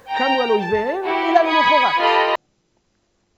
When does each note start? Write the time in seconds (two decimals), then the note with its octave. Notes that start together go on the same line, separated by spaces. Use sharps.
0.10 G5 A#5
0.61 A5
1.03 E4 F#4 G4
1.46 B5 D#6 G#6 C#7
1.99 F4 G4 A4 B4 D#5 B5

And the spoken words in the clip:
קמו על אויביהם, אלא למחרת.